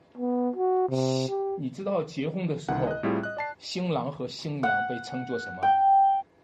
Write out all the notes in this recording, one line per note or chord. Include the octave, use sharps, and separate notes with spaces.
B3
F#4
C3
G4
C2 D3 D#3 E4 F#5
D#5 F#6
A2 G3 C4 E4 F4 G#4
D#5 F#6
D5 A5 C7
F#5
G5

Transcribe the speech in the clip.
新，你知道结婚的时候，新郎和新娘被称作什么？